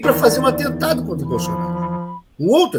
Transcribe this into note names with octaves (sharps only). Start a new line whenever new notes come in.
E2 D#3 E3 D5
F3 B5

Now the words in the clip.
para fazer um atentado contra o Bolsonaro. Um outro